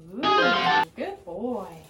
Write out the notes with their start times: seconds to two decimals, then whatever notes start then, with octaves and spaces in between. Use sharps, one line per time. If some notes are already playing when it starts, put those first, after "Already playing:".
0.24 G#4
0.38 C5 F5
0.54 F#5 C6
0.67 G4 A5